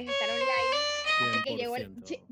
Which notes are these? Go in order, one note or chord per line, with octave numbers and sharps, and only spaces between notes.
C#5
C5
D5
D#5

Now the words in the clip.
es estar online. Así que llegó, 100%.